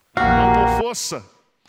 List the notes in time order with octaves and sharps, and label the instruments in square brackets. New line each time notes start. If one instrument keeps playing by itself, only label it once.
[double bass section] A#1 E2 E3 [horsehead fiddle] A#3 [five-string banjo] F#4 [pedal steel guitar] G4 F5